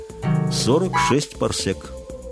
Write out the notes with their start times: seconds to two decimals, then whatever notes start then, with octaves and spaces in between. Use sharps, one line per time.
0.23 C3 D#3 F#3
0.93 G#5 B5 C#6 D6 C#7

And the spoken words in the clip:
46 парсек.